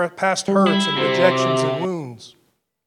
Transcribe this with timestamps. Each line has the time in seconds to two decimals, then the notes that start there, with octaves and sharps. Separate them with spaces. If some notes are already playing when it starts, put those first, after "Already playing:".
0.48 G3
0.67 E4
0.98 C3 F#4 C5
1.29 E5 D6